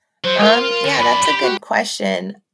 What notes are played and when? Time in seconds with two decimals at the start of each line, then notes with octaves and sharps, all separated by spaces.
0.24 F#3 C5
0.41 F4 A#4
0.84 D3
0.99 F#2 D5 B5
1.25 G4
1.42 F#4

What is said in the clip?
Um, yeah, that's a good question.